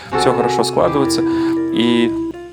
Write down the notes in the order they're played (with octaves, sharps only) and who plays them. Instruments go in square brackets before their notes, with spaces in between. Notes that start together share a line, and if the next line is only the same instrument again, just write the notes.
[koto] C3 F#4 A4 [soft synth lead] G#5
[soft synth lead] E4 [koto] G4